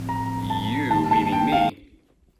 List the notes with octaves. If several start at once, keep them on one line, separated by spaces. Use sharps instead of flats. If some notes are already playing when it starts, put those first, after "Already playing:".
Already playing: A2 F3 C4
A#5
A5
D#3 A#3 D#4 G4 A5
A5
G5
F5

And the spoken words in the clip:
you, meaning me,